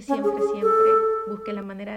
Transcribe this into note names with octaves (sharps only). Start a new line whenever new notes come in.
C#4
G#4
G#4
A4